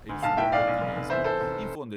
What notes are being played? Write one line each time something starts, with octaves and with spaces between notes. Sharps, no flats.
D2
B1 F5 A5
A2 E5 G5
B1 D5 F5
B1
F1
F1
E2 C5 E5
E2 A4 C5
F1